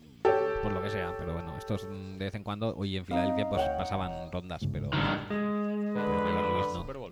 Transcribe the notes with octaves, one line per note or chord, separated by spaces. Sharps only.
G4 A4 C#5
C4 D#4 F5
D2 C#5 F#5 G5
E1
G1 C#2 G#2
A1 G2 D3 D#3
G#3
D3 B4